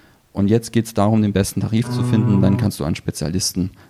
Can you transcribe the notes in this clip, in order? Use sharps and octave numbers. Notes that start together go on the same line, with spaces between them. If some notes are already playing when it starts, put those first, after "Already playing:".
B2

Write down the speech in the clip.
und jetzt geht es darum, den besten Tarif zu finden, dann kannst du an Spezialisten